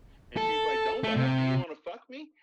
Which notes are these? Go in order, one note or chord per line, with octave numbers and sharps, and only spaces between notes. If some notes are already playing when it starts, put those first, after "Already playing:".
A4
A3
C3